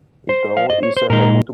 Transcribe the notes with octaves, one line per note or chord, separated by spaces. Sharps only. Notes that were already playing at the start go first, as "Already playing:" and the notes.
C5
F5
D#5
C#5
C5
A#2 G#3 D#4 A#4